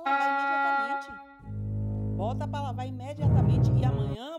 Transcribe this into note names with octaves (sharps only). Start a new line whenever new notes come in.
C#4
G#1
C2 F2 G#2 B2 D#3
C#3